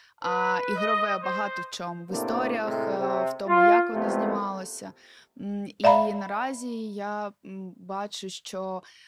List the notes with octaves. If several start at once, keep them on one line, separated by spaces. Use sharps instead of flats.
B4
D#5
C5
A2 C3 A3 A#3 D4 C5
A2 C3 G#3
C3
F4
C2 F2 C3 A3 B3 C4
D5 E5 F5 A#5 B5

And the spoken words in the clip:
а, ігрове багато в чому в історіях, е, в тому, як воно знімалося. І наразі я бачу, що